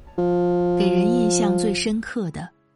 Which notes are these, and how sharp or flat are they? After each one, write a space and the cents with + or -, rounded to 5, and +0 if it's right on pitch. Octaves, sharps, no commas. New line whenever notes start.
F3 +15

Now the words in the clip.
给人印象最深刻的，